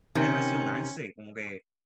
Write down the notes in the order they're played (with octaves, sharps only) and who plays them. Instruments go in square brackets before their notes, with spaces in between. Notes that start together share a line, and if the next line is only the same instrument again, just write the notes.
[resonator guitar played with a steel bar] C3 [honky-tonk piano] D#3 [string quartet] C#4